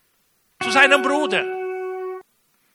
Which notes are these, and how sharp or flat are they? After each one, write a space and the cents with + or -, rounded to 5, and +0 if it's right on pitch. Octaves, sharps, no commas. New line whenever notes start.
F#4 +15